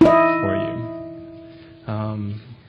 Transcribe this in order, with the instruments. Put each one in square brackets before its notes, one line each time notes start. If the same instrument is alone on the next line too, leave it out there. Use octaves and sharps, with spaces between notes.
[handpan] E4 D#5